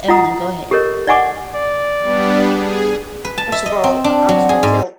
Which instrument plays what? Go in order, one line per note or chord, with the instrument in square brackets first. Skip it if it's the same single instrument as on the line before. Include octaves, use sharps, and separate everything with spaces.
[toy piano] F4 D#5 F#5 A#5 D#6
G4 A4 A#4 C#5 D#5
D5 D#5 F#5 G#5 C#6 D6
[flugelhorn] D5
[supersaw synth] G3 B3 D4
G#4
[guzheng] B4
A5
E5
D#5
C4
D4
F#3
G#4
G#2